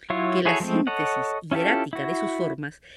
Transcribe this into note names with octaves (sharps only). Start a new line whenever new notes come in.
F#3 E4 F4 C#5
E4 F#4 G#4 A4 C#5
F3 G#3 A3 C4
A4 C#5 D#5 F#5
C#4 E4 F4 G4 A4
E4 F#4